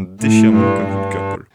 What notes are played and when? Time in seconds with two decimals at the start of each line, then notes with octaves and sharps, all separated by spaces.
0.20 A2
0.53 G2
0.86 G2